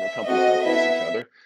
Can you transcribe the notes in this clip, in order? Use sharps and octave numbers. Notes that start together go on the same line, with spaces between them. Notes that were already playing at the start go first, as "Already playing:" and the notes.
Already playing: E5
C4 F#4 A4 D#5
B3 E4 A4 E5